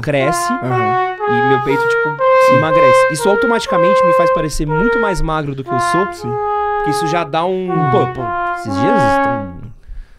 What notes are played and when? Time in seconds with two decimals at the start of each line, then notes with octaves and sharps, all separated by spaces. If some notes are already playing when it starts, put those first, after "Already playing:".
0.21 F4
0.70 F#4
1.20 G#4
1.70 A#4
2.20 C5
2.70 C5
3.20 A#4
3.69 C5
4.69 A#4
5.68 F4
6.18 G#4
7.69 F#4
8.18 F4
8.68 C#4